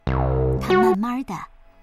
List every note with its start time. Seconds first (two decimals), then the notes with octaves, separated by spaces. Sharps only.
0.07 C2
0.70 F#4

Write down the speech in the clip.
她慢慢的